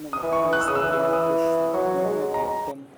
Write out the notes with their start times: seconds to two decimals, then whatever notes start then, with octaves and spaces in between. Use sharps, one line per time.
0.13 D#6
0.22 E3
0.33 C#6
0.53 F#6
0.61 E6
0.68 C#3 D#6
0.75 E6
0.83 E3
0.99 E3
1.13 D#6
1.73 F#3 C#6
2.05 G#3
2.34 A#5